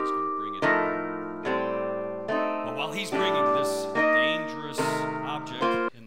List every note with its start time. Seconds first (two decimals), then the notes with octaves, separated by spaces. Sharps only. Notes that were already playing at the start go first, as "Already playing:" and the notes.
Already playing: C4 D#4 G4 A#4
0.62 A2 F3 A3 D#4 A#4
1.45 A2 G3 C4
2.28 A3 C4 D#4
3.12 A2 G3 D4 G4
3.95 A#3 D#4 A#4 D#5
4.78 C3 D#3 A3 D#4 A#4
5.61 A#3 F4 C5